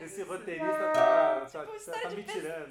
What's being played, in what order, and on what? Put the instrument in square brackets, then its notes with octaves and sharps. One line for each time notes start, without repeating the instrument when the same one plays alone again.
[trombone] D#4
[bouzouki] G4 E5